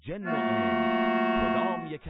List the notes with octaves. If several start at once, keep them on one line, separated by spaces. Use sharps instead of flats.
F3 F#3 A3 A#3 F4 F#4